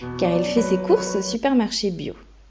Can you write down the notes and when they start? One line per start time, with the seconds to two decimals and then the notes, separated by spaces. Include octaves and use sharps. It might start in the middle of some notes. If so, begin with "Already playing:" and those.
Already playing: E2 B2
0.23 F#3 D5
0.56 F#3 B4
0.89 F#3 B4
0.97 C#5
1.06 B4